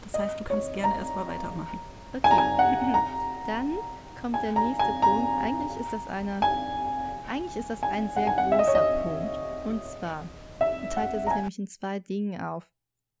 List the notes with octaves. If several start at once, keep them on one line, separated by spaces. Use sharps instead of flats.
D#5
C#5
A#5
G#5
A#5
G#5
F#5
A#5
G#5
A#5
G#5
A#5
G#5
G#5
F#5
G#5
F#5
E5
D#5
C#5
D#5
E5
F#5
A#5
G#5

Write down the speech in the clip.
Das heißt, du kannst gerne erstmal weitermachen. Okay, dann kommt der nächste Punkt. Eigentlich ist das einer eigentlich ist das ein sehr großer Punkt. Und zwar teilt er sich nämlich in zwei Dingen auf.